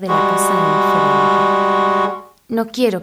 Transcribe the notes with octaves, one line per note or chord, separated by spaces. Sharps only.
G3 G#3 F#4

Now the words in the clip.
de la casa de enfrente. No quiero